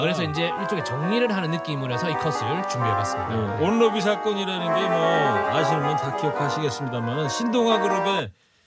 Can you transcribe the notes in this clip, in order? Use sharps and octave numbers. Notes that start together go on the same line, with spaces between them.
F#4
G4
B3 G#4
B4
E4 C5
F#3 D5
B3 D#4 F#4 C#5
B3
E4
G#3
B3 D#4 F#4
B3 G4
D4 F#4 G#4
G3 G4
C4 F4 G4
G3 G4
G#4
A4
A#3 D#4 F#4
A#3 A#4
D4 F#4 G#4
G4
A#3 G#4
D#4 F#4
F#3
A3 C4 E4
F#4
A3 G4
G4
C#4 F#4
G4
G#3 G4
G4
C#4 E4 G#4
G4
B3 G4
G#4
E4
G3 G#4
A#4
B3 D4 F4 B4
A#4
G3
A#3 D4
C5
A#3 B4
C5
D#4 F#4 C#5
C5
G3
F#4
A#3 D#4 F#4 G4
F#4
G3 G4